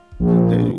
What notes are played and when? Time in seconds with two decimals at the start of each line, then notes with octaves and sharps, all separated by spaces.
0.20 A#1